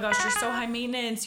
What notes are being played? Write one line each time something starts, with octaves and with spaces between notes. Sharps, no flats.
B4
F#4
B4
G#4
F#4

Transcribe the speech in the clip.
gosh, you're so high maintenance.